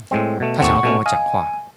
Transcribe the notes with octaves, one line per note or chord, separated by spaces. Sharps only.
A2 G#3 C4
B2 A3
D#2 A3 C4 F#5 C#6
B2 A3 C#4
D#5 F5 G#5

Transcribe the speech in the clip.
他想要跟我讲话，